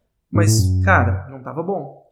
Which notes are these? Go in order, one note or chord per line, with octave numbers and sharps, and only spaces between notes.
G#2
A2
F#2